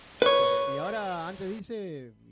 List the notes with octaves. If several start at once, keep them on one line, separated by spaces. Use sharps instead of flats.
B4 C#5